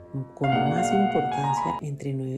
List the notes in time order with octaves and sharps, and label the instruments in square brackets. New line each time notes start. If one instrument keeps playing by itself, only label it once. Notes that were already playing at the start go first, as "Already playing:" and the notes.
Already playing: [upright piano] F2
[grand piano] F5
[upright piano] B2 A#3 D4 G#4 [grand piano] F#5
[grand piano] F#5
F5
F#5
F#5
G#5
A#5
B5